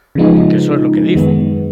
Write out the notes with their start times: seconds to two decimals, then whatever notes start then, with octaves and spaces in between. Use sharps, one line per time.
0.15 C#3 F3 G#3 B3 D#4
1.15 F#2 D#3 G#3 B3